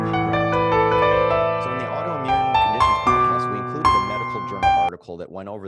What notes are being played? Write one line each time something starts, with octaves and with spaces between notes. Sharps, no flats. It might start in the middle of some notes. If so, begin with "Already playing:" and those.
Already playing: A2 E3
F#5
D5
B4
A4
B4
D5
C5
E5
G5
A5
C6
B2 D6
C6
G5